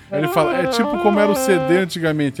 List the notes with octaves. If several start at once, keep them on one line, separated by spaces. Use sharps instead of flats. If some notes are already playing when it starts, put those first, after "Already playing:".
G3
F4
G4
F4
C4
C4
A#3
D4
F4
D4
C4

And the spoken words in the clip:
Aí ele fala, é tipo como era o CD antigamente.